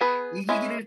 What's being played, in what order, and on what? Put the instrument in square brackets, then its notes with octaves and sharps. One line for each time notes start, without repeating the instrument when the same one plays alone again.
[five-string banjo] B3 G#4 B4
G#3 C#4 E4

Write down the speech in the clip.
이기기를